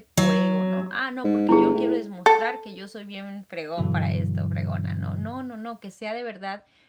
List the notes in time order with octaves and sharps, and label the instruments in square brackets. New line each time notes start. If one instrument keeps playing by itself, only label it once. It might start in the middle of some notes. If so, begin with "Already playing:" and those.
[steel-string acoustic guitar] F#3
[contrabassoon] G#2
[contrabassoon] G1 [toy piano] E4 G#4
[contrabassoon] A2
[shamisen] A4
[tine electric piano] G2 B2 D3 E3 F#3